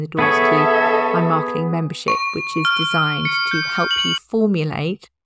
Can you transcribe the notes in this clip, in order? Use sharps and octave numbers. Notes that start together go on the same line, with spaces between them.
B3 G#4 A4 C#5 E5
C#6
F6
C#7
G6
F#7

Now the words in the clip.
the doors to my marketing membership, which is designed to help you formulate